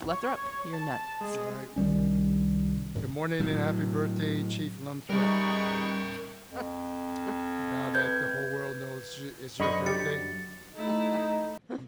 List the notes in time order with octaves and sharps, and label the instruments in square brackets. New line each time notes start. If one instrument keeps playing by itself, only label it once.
[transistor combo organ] C#5
A5
G#3
[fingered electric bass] C2 D#3 G3 C#4
[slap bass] A2 F#3
[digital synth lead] G3 [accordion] D#4 G#4 B4 [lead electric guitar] A#4 E5 [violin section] G5 C#6
[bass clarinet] F2
[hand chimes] B4 G6 G#6
[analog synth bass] F#2 [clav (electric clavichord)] D3 C5 [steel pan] D#5 B5 C#6
[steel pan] G4 [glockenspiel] A6 C#7
[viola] A3 E4 [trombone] D#4